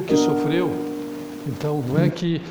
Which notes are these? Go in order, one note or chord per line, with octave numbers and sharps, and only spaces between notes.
B3 D4 F#4 A#4 D#5
D3 F3 G#3